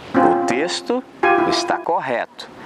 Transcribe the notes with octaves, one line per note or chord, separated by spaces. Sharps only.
C4 C#4 F4
F4 G4 G#5
E4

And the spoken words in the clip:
O texto está correto,